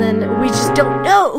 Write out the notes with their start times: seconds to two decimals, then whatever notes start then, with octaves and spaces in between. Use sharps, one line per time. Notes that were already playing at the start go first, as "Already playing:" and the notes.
Already playing: G2 G3
0.22 A#3 C#4 G#4
0.53 A#2
0.65 C3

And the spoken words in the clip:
then we just don't know